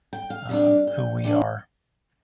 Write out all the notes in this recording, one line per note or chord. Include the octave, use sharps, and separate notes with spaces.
G5
F5
C3 G3 D4 F5
G5
C3 G3 D4 G5